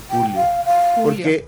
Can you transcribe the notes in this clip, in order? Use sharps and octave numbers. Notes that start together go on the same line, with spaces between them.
G5
F5
F5